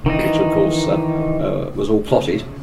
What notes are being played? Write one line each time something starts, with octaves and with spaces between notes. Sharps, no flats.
D#3 E3 D#4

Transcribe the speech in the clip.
which of course uh, uh, was all plotted